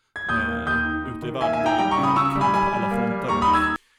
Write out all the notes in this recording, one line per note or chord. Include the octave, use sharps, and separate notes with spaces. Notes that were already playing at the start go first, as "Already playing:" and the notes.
G#6
D#2 D#6 G6
A#3
D#2 D#6 G6
D#4
D#4
D#3
A#3 E5 G#5
E5 G#5
D#4
G5 A#5
G3 G5 A#5
A#5 C#6
C#3
B5 D#6
C#3 C#6 E6
G3
G#5 B5
G3 G#5 B5
G3
A#3
G3
D#2 A#5 C#6
B5 D#6
D#4
E6 G#6